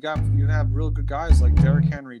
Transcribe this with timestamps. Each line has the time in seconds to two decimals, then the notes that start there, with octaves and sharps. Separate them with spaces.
0.16 G#1 C4
1.29 D2 D4
1.57 D3 E3